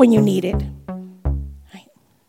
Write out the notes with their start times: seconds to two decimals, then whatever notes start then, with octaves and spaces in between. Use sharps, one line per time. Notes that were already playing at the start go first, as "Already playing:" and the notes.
0.17 C#3
0.53 C#2
0.88 F#3
1.25 C#2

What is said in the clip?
when you need it.